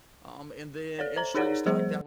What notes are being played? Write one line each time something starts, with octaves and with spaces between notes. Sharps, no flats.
A4 C#5 D5
C5 A#5
D#4 G#4 A#4 C#5 D5 F#5
F3 G3 G#4 C5